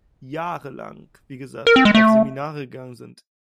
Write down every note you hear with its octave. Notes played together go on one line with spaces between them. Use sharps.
A#4
C4
G#3
A3